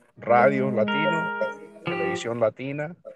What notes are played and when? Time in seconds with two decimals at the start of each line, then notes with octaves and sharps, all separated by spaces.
0.21 G#3
0.88 A#4
1.87 F3 G4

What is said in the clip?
radio latino, televisión latina